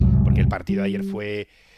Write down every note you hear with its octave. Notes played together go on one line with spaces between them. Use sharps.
E1 C2 G#2 F#3
G3